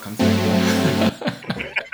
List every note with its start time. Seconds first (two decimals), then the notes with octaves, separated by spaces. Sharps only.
0.19 G2 F#3 A3 C4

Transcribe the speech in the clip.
감사합니다.